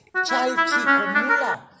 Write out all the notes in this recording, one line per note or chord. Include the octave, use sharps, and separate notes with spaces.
F#4
E4
E4
D4
C#4
D4
A#4